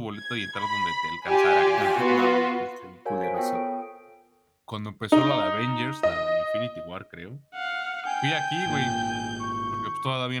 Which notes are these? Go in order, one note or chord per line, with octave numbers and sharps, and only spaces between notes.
G#6
B5
F4 G4 D5 G#5
B3 F4 F#4 B4
F#4 A#4 C#5 F5 G#5
A#4 C5 B6 D7
B3 F4 C#5 G5 D#6
A4 G5 D#6 D7
D#4
D#5
F5 F#5
G5 G#5 G6
G#1 A#2
C#6